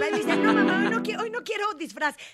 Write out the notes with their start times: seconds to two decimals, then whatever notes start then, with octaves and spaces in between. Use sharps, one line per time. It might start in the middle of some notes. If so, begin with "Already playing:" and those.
Already playing: G#4
0.25 E3 G3 B3 D4
0.42 D4
0.58 E4